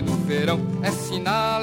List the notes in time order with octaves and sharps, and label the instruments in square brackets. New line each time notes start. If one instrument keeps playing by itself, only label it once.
[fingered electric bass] A2 E3 F#3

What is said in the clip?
no verão, é sinal,